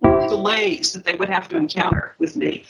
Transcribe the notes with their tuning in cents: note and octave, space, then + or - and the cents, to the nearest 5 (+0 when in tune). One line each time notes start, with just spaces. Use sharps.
E4 +0 G4 -35 C5 +0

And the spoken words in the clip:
delays that they would have to encounter with me.